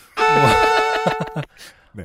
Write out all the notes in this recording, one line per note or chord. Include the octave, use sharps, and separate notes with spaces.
A4 F#5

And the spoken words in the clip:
뭐 네.